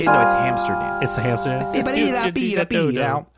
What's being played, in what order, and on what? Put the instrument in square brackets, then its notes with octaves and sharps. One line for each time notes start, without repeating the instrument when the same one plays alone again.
[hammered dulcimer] G3 F4 G#5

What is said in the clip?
it's, no, it's hamster dance. It's the hamster dance. Beep-a-dee-da-beep-a-dee-da.